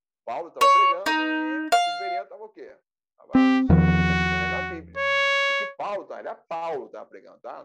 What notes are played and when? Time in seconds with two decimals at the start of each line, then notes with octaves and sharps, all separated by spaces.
0.61 C#5
1.06 D#4
1.72 F5
3.35 C4 G4
3.69 E2 D#3 F3 F#4
4.97 C#5